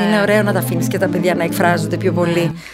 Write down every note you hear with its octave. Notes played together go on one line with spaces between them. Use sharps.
B2 A3 C4
A2 F3 G#3 D4
A2 E3 G#3
D3 G#3 D4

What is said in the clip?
Είναι ωραίο να τα αφήνεις και τα παιδιά να εκφράζονται πιο πολύ.